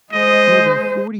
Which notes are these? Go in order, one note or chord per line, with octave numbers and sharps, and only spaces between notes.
G#3 C5 D#5